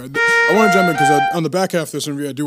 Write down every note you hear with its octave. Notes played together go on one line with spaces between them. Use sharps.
A#4
F5
G5